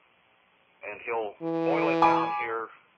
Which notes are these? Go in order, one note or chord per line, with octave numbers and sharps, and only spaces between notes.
E3
G#5 B5 D6